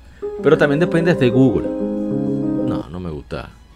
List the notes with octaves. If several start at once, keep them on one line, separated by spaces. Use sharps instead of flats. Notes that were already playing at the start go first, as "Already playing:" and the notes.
G#4
G3
C#4
C5
G3
C5
C5
G#4
D#4
C4
G#3
D#4
C#3
C#3
D#4
C4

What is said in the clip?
Pero también dependes de Google. No, no me gusta.